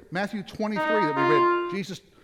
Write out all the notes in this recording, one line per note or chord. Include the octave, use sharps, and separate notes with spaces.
D#4
F4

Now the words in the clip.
Matthew 23 that we read, Jesus